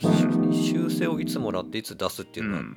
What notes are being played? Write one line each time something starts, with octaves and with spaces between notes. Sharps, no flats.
D#3 F3 A3 B3 D#4 G4